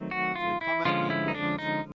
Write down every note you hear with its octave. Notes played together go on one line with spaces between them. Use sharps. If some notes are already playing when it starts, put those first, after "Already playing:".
Already playing: D#3 F#3 A3 C4
F#4
F4
E4
D3 F3 G#3 C#4 F4
E4
D#4
D4
D#4